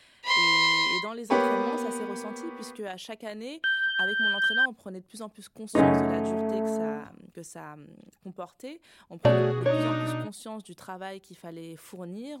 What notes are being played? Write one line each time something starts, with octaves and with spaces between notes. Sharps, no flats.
B5 C6
A#3 B3 G4 B4 C#5
G6
F#2 C#3 A3 D#4
B2 A3 C#4 F#4 G#4 D5
D4 D#4 C#5